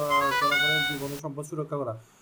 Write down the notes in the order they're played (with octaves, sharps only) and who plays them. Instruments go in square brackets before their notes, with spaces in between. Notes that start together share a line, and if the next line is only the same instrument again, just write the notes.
[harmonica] C6
C#5
B4
D5
F#5